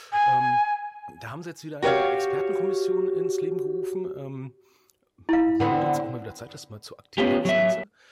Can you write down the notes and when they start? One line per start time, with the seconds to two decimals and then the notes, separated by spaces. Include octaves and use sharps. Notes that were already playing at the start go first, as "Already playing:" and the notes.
0.13 G#5
1.82 F#4 G4 B4 C#5 F5
5.29 E4 F5
5.60 D3 B3 C4
7.18 B3 C#4 F4 G4
7.45 F#3 E5